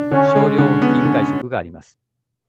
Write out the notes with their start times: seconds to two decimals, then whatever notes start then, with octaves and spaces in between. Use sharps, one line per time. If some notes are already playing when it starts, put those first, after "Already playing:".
Already playing: D4
0.11 D3 C#4
0.36 G#3
0.47 C#4
0.58 D3
0.82 B3
1.05 D3